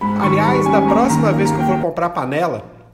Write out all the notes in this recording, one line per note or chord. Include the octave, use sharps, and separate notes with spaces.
G#2 B5
D#3 C#6
G3 B5
C#4 G#5
D#2 A#5
D#3 A#5
A#3
A#5
D#2
G5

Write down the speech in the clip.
Aliás, da próxima vez que eu for comprar panela,